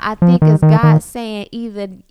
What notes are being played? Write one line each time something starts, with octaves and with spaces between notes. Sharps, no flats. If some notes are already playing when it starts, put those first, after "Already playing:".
F3
D#3
D#3
D#3